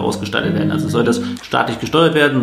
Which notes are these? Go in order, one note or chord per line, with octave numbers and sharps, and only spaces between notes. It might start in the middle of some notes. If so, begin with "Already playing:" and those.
Already playing: G2 G3
G2 E3 G3 E4
D#3 D#4
D#3 D#4
D#3 D#4
G2 G3 B3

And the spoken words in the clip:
ausgestaltet werden? Also soll das staatlich gesteuert werden?